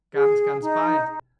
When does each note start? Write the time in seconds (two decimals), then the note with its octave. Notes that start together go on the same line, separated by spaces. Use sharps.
0.14 G#4
0.61 D#4